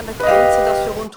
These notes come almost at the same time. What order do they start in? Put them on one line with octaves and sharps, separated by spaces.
B4 D#5 F5 G4